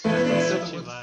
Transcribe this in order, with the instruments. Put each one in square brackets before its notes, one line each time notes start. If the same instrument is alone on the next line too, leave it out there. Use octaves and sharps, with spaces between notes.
[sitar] E3 E4 [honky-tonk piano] A3
[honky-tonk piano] B3
[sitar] D4
[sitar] E3 E4 [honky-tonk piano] A3